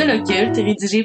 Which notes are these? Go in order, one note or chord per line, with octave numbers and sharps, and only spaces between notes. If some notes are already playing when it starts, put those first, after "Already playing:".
Already playing: G2 F#3 A4
G2
G3 F#4
A2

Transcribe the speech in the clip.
l'occulte, rédigé